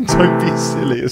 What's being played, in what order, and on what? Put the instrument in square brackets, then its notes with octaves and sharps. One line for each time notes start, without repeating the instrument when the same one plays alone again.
[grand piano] C3 E3 A3